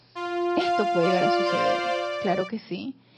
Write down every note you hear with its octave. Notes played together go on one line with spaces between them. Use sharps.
F4
F5
D5
C5
D5